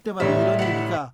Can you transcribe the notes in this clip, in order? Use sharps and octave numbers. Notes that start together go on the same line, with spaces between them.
A1 G3 E5
E4 F#5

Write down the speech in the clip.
때마다 이런 얘기가